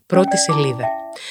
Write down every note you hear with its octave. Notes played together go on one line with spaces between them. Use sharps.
C#4 G5
D5 G5
E4 A5 D6
E5 G5 A5